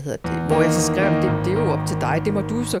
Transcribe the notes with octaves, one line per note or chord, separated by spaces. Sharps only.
E2
D#3 A#3 D#4
E2
D#3 A#3 D#4
G#1
D#3